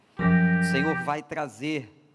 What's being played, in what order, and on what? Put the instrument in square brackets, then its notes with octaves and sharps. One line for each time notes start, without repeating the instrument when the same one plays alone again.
[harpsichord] F#2 [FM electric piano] F3 A#6 [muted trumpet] G4